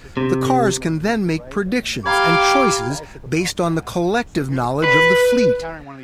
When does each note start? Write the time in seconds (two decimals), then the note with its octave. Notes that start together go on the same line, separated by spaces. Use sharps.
0.17 C3
2.06 G4 F5 G5 A#5 B5 D6 G#6
4.84 B4